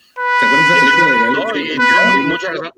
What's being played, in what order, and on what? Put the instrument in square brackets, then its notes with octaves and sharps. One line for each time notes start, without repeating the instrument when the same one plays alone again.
[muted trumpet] B4
B4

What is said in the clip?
¿Se acuerdan de esa película de Gael? No, muchas